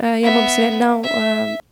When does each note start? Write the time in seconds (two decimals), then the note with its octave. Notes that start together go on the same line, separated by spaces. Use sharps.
0.22 B3 E5
1.04 E5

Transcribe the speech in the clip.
ja mums vien nav